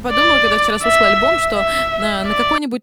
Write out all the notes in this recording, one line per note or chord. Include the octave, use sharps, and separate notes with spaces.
D5
E5
E5
D5